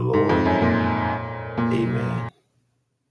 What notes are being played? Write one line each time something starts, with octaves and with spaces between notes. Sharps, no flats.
G#2
F2
F#2
A#2
A#2